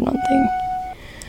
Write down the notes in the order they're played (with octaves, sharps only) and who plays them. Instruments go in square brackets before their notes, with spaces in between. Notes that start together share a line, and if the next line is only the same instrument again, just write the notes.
[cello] F#5